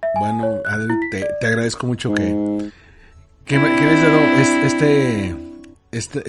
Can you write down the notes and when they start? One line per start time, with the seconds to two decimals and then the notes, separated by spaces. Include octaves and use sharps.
0.03 E5
0.16 G#5
0.43 C#5
0.65 F#6
0.90 E4
1.02 B6
1.22 D5
1.45 G#6
2.08 G#2
3.51 C4 D4 E4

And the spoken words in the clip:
bueno, Adri, te, te agradezco mucho que, que, me, que hayas dado este, este,